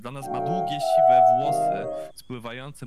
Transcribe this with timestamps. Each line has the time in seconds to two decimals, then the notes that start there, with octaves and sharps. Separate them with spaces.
0.21 A2 F#3 A3 D4 F5 G5
0.81 E5 F#5
1.41 C#2 C3 D#3 G3 C4 D#5 F5
1.71 C#5 D#5